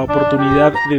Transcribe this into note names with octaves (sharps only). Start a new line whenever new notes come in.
D4
G4
A#5